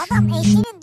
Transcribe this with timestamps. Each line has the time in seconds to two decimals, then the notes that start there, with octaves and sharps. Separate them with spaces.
0.11 A#2 G#3
0.45 G#3